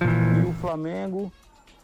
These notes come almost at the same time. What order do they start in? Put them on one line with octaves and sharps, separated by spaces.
F3 A#2 E3